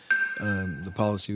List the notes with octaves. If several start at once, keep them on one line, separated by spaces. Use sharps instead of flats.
G6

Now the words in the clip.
um, the policy